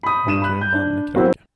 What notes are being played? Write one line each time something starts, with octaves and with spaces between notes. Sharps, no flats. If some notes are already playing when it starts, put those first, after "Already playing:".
B5 D#6
G2 D#7 E7
B5 F#6
G6
D4
F#3 C4 E4 F#4 A#4 E5